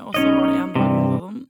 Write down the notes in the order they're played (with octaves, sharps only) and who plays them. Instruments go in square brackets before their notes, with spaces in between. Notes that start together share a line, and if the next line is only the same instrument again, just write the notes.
[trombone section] B1 D#4 [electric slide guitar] C#4 C#5 D#5
[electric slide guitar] G2 C3 [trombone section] E3 G3